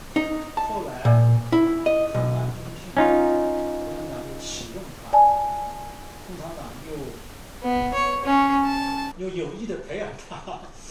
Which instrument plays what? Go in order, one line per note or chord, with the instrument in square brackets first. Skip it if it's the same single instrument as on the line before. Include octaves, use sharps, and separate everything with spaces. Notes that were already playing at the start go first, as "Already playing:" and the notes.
[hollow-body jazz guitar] D#4
A5
A#2
E4
D#5
B1
[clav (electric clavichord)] C#4 D#4 F4
[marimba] D5 G#5 A5
[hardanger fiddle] B3
C#5
C#4
A5